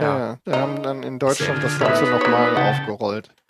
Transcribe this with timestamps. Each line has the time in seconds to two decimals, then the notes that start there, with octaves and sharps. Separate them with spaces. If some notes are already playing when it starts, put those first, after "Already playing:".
0.53 D#4
1.40 D3 F4 G#4
1.81 B3 D#4 B4 C#5 E5
2.21 A#3 C#5
2.57 C#3 F#5 G5 A5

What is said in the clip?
ja. Ja, Wir haben dann in Deutschland das. Ganze nochmal aufgerollt.